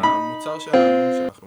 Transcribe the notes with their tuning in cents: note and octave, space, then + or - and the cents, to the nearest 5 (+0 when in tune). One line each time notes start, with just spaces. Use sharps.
D#4 +0 B5 -15
C4 -15 F4 +0